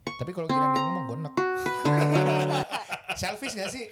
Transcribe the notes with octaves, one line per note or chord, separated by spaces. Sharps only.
C#6
C4
A#5
F#4
B4
D3
F#3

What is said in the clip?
Tapi kalau giran dia ngomong gue enek. Selfish gak sih?